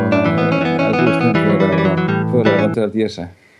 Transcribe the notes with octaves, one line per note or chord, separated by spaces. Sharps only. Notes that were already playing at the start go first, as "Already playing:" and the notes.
Already playing: A2
D4
E3
B3
C#4
E3 B3
C#4
B3
E3
C#4
B3
E3 G3
F#3
G3
E3
G3
F#3
F#3
A2 G3
E3 G3
C#4